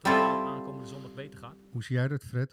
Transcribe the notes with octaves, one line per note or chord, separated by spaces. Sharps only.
G3 C4 E4 F4 A4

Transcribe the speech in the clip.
dat het aankomende zondag beter gaat? Hoe zie jij dat Fred?